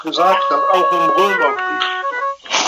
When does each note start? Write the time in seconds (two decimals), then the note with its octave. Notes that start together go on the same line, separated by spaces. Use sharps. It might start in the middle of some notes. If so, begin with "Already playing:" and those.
0.18 C#5
1.29 B4
1.38 A#4
1.47 G#4
1.56 F#4
2.03 C#5
2.11 B4
2.21 C#5